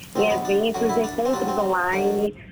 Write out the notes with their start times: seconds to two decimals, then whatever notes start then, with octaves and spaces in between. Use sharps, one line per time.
0.15 D2 D3 F#3 C4
0.30 B3
0.45 D4
0.74 F#2 D3 F#3 F#4
0.89 E4
1.04 D4
1.25 C4
1.33 G2 F#3 D4
1.48 C4
1.92 F#2 D3 F#3